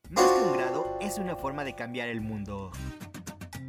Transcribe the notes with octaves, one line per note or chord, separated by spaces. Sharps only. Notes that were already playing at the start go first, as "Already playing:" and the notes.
C4 D4 F4 F#4 C#5